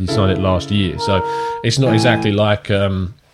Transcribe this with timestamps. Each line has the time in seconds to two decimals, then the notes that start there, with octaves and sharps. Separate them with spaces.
0.08 C#3 E4 A4
0.99 A#4
1.86 A2 E3 G#5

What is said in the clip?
He signed it last year, so it's not exactly like um,